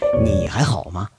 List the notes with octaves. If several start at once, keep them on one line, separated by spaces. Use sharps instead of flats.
D5
E1 E2 B2 C#5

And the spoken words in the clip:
你还好吗？